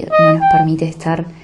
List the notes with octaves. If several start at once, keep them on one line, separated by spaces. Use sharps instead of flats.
D#5
G5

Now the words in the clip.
no nos permite estar